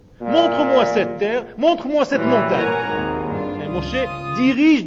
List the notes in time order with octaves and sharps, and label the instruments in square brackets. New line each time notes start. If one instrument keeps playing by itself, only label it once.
[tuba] A#2
[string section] A#2 E3 F#3 G3 A3 C4
A#4 C#5 F#5 G#5 A#5
G#1 D#2 C3
G2 D4 F4
C#2 F4 D#6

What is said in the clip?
Montre-moi cette terre, montre-moi cette montagne. Et Moshe dirige